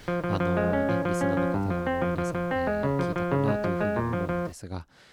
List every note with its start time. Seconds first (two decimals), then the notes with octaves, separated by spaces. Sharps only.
0.08 F3
0.24 F3
0.40 F3
0.57 G#3
0.73 C#4
0.89 F3
1.05 F3
1.21 C#4
1.37 F3
1.54 G2
1.70 F3
1.87 C4
2.02 F3
2.18 F3
2.35 F3
2.51 C4
2.67 G#3
2.83 C#3
2.99 F3
3.16 F3
3.32 C#3
3.48 G#3
3.64 F3
3.81 G#3
3.96 A#2
4.13 F3
4.29 F3